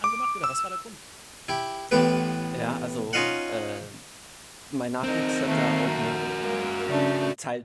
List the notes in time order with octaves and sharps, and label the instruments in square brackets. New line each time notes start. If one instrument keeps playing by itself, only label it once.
[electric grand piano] D6
E6
[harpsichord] E4 G4
A1 A2 B3 G4 B4
C#4 D#4 F4 D#5 F5 F#5
[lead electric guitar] C4 D#4 [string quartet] A#4 D#5
[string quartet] D#3 A3 A#3
[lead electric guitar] F#4 A#4
[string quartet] G#3 A#3
C#3 A3 D4